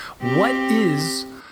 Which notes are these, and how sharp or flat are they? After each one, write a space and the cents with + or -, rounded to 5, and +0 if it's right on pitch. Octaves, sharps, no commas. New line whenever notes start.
C4 +10 G4 +0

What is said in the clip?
what is,